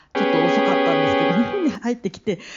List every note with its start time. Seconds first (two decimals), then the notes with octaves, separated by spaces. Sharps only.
0.15 B3 C#4 G4 G#4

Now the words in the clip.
ちょっと遅かったんですけど、日本に入ってきて、